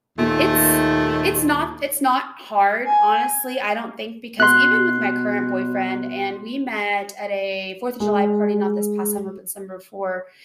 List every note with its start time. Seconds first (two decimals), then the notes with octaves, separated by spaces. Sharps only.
0.18 D#2 A#2 A3
2.85 G#5
4.40 B2 C6 F#6
8.00 G#3